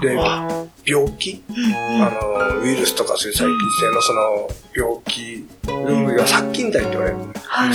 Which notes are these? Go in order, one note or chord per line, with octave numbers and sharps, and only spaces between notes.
E3
A#2 G#5
G3 G#3 C4 A4 B4 D#6 F6
D#6
C#3 B4
A3 C#4 G4
G#2 F#3 C#4 C#5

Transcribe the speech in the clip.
で、病気、うんうん。あの、ウイルスとかそういう細菌性のその病気、うん、いや殺菌剤って言われる。はい。